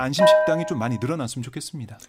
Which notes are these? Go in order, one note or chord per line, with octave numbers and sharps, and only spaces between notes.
D#5 G#5 B5 G6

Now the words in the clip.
안심 식당이 좀 많이 늘어났으면 좋겠습니다.